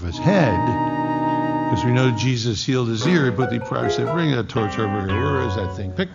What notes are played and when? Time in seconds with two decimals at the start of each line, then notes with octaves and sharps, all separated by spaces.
0.13 B2 D#3 D4 D#4 G#5 A#5
3.01 B2 F#3 G#4 B4
3.41 B4 C5 F#5
3.61 C5 A5 A#5
3.81 F4 G#4 E5 F5
4.05 A#4 E5 G#5 B5
4.56 G3 C4 G4
5.09 F#2 B4 C#5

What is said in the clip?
his head, because we know Jesus healed his ear. He, put, he probably said, "Bring that torch over here. Where is that thing? Pick